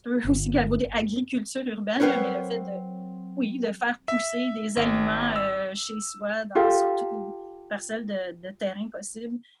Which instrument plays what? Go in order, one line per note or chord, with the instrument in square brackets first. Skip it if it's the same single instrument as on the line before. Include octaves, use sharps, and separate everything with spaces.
[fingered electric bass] G1
[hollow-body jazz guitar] F#3 C4 A#4 B4 C#5
[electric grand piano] E5
G#1
E6
[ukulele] F4 G4 A4 F5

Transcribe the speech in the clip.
peu aussi galvaudé agriculture urbaine, là, mais le fait de, oui, de faire pousser des aliments euh, chez soi dans, sur toutes les parcelles de, terrain possibles,